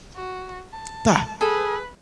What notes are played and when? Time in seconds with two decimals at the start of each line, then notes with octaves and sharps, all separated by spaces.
0.16 F#4
0.73 A5
1.41 G#4 A4 B4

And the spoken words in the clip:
Tá,